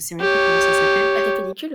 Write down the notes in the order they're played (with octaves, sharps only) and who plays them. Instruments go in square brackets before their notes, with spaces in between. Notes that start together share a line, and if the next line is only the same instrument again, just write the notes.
[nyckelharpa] G4 C#5